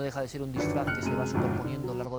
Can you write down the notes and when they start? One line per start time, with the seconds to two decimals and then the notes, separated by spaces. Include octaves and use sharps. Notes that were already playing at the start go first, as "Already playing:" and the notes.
0.56 G1 F#2 D#3 D4 B4 C#7
0.87 F#1 F6 F#6 C#7
1.02 F#2 C3 G#3 D#7
1.34 G1 F2 G#2 B2
1.65 D3
1.84 F#3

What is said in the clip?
deja de ser un disfraz que se va superponiendo a lo largo